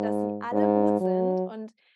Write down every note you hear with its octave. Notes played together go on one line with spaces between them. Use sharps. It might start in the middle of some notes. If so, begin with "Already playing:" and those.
Already playing: G#2
G#2
F#3